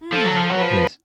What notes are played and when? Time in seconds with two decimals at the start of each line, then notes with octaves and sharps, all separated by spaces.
0.12 F3 A4
0.25 F#3
0.37 F3
0.50 F#3
0.57 F3 B4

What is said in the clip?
Yes.